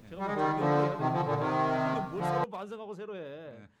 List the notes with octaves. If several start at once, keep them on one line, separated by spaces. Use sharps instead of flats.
G3
G#3
D#3 G3
D3 F3
C3 D#3
D3 F3
A#2 D3
C3 D#3
D3 F3